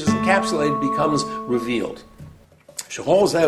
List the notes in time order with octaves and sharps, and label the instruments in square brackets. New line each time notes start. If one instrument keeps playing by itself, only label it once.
[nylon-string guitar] A3 [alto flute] C#6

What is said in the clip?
is encapsulated, becomes revealed.